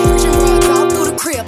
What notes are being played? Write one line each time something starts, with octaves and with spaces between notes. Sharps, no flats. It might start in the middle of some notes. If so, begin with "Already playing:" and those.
Already playing: A#2 F4 G4
B2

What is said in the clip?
Persian rugs all through the crib